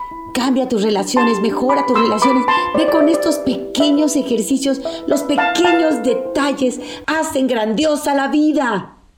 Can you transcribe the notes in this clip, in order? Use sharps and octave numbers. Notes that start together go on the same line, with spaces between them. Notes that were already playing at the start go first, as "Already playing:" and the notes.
Already playing: B5
E4
E4
A4
B4
D4
D4
G4 A5 C6
G4
D4
B4 B5 D6
B4
C6 E6
F4
B4 B5 D6
D4
A5 C6
F4
C5 D5
D5
G4
E5
C5 D5
B4
G4
E4
B4 E5
B4
B4
E4
E4
B4
E4 E5
B4
E5
B4
E4 F5 A5
E4
F5 A5
B4
A4
C5
E4
D4
D4
B4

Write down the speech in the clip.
Cambia tus relaciones, mejora tus relaciones. Ve con estos pequeños ejercicios, los pequeños detalles hacen grandiosa la vida.